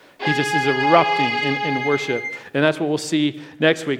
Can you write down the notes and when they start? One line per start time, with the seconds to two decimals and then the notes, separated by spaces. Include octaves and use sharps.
0.23 G#4 G#6
0.84 G#5
1.38 C7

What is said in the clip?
He just is erupting in, in worship. And that's what we'll see next week.